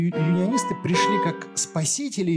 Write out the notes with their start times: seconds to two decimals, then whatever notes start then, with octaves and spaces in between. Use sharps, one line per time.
0.12 F#3 C#4 E4 A#4
0.52 B4
0.93 G3 A#3 C#4 G4 B4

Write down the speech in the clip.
юнионисты пришли как спасители